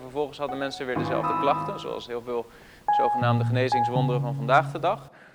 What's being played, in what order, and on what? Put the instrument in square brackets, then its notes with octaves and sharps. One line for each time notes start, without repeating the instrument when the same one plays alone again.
[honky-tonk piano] F#5
G#1 E2 C6
[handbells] B5 D#6 E6
[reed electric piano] G#5
A#2
G#5
C#3